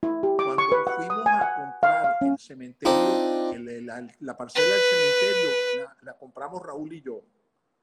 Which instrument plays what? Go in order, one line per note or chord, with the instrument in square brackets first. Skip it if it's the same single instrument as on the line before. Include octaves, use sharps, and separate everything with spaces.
[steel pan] E4
G4
D6
C#6
B4
F#5
D#6
G#5
F#5
F5
F5
C#4
[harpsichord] C4 D4 D#4 [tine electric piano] F4
[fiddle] B4